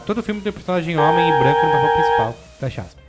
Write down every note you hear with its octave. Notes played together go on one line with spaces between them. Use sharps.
A#4 G5 G#5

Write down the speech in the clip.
Todo filme tem um personagem homem e branco no papel principal. Fecha aspas.